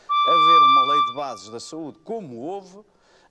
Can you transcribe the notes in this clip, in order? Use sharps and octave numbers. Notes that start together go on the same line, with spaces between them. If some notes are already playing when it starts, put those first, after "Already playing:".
D6